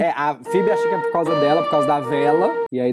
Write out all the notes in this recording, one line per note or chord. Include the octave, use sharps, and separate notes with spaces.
A#4
D5
A#4